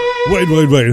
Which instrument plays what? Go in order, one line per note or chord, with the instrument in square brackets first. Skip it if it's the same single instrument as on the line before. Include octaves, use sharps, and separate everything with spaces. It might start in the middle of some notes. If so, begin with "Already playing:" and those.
Already playing: [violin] B4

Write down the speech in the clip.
Wait, wait, wait.